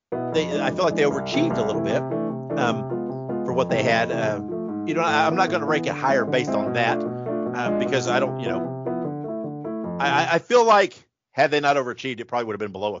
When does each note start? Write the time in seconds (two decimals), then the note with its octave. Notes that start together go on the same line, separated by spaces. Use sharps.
0.12 B2 B3 E4
0.32 F2
0.51 E3 G#3 D4
0.71 F2
0.91 E3 G#3 D4
1.11 C2
1.31 C3 E3 A3 E4
1.50 C2
1.70 C3 E3 A3 E4
1.90 C3
2.10 E3 A3 D4
2.29 C3
2.50 E3 A3 D4
2.70 C3
2.90 G#3 B3 F4
3.09 C3
3.29 G#3 B3 F4
3.48 F2
3.69 C3 E3 A3
3.89 F2
4.09 C3 E3 A3
4.28 G#2
4.48 F3 A3
4.68 G#2
4.87 F3 A3
5.07 A2
5.27 E3 B3
5.47 A2
5.67 E3 B3
5.87 D3
6.07 G#3 C4 E4
6.27 D3
6.47 G#3 C4 E4
6.66 B2
6.86 A3 D4 F4
7.06 B2
7.26 A3 D4 F4
7.46 B2
7.66 G#3 D4 F4
7.85 B2
8.05 G#3 D4 F4
8.26 C3
8.45 F3 B3 E4
8.64 C3
8.85 F3 B3 E4
9.04 D3
9.24 A3 E4
9.44 D3
9.64 A3 E4
9.84 F2
10.03 C3 E3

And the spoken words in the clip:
they. I feel like they overachieved a little bit, um, for what they had. Uh, you know, I, am not going to rank it higher based on that uh, because I don't, you know, I, I feel like had they not overachieved, it probably would have been below a